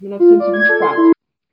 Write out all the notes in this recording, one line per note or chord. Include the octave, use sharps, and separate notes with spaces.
F4
D5
G#6
A4
C6
E4